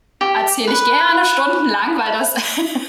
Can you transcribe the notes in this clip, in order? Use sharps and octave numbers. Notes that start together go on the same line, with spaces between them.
G4
B4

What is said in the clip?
erzähle ich gerne stundenlang, weil das